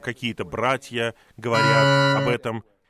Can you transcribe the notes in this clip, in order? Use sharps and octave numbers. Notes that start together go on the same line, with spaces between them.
C#3 B5 F6 F#6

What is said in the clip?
какие-то братья говорят об этом.